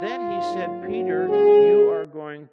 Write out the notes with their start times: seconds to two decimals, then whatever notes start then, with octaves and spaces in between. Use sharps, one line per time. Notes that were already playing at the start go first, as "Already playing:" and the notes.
Already playing: F4
0.32 G#2 F#3 A#3
0.80 G#2 F#3 A#3 C#4 F#4
1.28 C#3 G#3 C#4 G#4